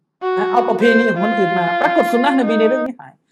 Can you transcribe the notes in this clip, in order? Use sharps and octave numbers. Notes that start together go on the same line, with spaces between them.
F#4
C5
F4
D#4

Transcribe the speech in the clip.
นะเอาประเพณีของคนอื่นมา ปรากฏสุนนะนบีในเรื่องนี้หาย